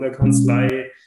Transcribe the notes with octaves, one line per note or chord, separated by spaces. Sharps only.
B2 G#3 C#4